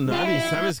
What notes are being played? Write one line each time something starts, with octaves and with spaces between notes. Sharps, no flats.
F4
E4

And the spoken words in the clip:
nadie. ¿Sabes